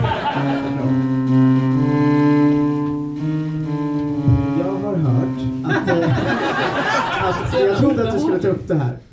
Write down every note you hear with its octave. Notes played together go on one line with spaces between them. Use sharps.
C#3
C3
C3
D3
D#3
D3
C#3
C3